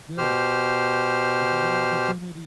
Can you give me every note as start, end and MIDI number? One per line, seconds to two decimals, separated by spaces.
0.18 2.11 47
0.18 2.11 67
0.18 2.11 72
0.18 2.11 89